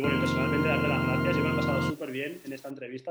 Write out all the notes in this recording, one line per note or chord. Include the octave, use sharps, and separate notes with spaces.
F2 C3 D#3 A#3 C6 F6